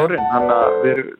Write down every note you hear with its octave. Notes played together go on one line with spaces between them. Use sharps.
F#5 A5
B4 D5
A4 C5